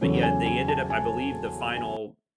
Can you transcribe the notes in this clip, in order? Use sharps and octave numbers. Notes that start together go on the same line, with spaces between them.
E2 C#3 F#3 C#4 A4
G#5
G#5
A5
G#5
G#5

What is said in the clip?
But yeah, they ended up. I believe the final